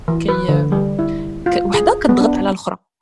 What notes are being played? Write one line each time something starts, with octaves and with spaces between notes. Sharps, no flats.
E3
B4
D3
G3
E4
F4
G#4
B3
D4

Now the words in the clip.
كي وحدة كتضغط على الأخرى.